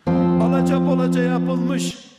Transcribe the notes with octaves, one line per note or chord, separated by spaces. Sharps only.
F3 C4